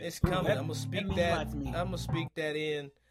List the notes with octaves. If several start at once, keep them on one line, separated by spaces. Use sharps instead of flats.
E1 C2 F#2 D#3
A2 D3 C4
E2 G#2 D#3 G3
B1 F#3 A3
A#1 C3
B2 D3 D#3 G#3